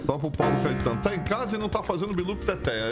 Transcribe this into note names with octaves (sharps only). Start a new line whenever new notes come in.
C2 F4